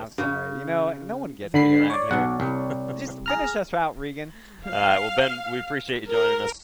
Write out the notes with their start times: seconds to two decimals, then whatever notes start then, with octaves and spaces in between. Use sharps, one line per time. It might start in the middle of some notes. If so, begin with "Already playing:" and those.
0.18 C#3
1.54 D3 B5 C7
1.90 C#5 D5
2.11 B1 F#5
2.40 C2
3.26 G#4 A#5 F6
4.65 F5
6.09 A#4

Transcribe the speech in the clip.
I'm sorry. You know, no one gets me around here. Just finish us out, Regan. All right. Well, Ben, we appreciate you joining us.